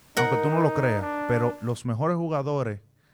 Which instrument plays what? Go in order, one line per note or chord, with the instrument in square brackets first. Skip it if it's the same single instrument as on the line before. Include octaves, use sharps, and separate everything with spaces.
[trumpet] D#4 [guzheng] A#4 F#5
[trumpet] D4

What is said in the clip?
Aunque tú no lo creas, pero los mejores jugadores